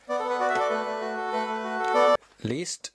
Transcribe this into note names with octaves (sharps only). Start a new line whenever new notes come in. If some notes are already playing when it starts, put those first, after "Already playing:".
B3 D5
A4
B3
B4
F#4 D5
E5
A4 D5
A3 B4
A3
F#4
A4
A3 B4
A3
F#4
A4
B3 D5